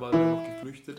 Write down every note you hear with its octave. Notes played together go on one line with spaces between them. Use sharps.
E3 E4